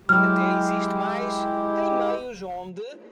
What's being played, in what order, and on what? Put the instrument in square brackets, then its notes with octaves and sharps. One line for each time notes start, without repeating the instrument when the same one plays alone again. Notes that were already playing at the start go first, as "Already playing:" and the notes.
[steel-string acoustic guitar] F#3 [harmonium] G#3 E4 G4 [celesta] F6